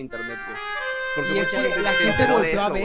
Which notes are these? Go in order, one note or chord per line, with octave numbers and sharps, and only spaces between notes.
F4
G4
G#4
D5
C5
A#4
C5
G#5